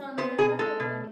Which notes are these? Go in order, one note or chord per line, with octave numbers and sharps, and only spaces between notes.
B3 C5
B2 G#4
G#3 A4
B2